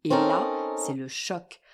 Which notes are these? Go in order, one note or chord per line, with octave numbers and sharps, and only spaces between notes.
C4 C#4 D#4 A4 A#4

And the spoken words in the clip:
Et là, c'est le choc.